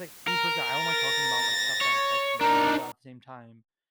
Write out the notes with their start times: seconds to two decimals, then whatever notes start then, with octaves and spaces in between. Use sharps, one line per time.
0.27 A#4
0.73 A6 A#6
1.81 C#5
2.41 D4 D#4 A#4